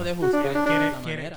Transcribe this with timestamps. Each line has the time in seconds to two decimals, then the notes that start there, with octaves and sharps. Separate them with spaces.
0.22 F#4
0.33 D4
0.44 C#3
0.55 D4
0.66 D4